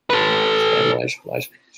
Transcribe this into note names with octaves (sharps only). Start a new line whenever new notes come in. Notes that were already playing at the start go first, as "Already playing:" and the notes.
A4 B4